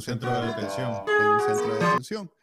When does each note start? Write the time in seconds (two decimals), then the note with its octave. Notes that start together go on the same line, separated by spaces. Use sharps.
0.23 F#4
0.42 E4
0.59 G2
1.07 G#4
1.38 F#4
1.58 A#3
1.80 E3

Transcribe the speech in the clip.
centro, de, detención. En un centro de detención.